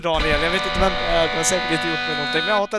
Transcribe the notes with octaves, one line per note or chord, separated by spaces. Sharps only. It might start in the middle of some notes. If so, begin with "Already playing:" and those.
B3 D5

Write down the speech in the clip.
Daniel. Jag vet inte vem du är. Du har säkert inte gjort mig någonting. Men jag hatar